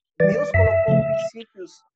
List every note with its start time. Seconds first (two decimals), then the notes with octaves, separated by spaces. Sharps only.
0.20 E3 G3 D5
0.54 F#2 E5
0.88 C#3 F3 A3